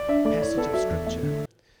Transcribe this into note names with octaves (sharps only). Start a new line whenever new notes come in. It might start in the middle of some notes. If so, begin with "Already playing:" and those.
Already playing: D5
D4 E5
A3 D5
E4 C#5
B3 A4
F#3 E5
E2
A3
D3